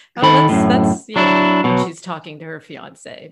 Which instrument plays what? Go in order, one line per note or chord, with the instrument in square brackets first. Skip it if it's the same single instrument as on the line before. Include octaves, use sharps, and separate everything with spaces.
[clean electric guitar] D#3 A4 B5
F#2 A2
F#3 D4 E4
B2 F#3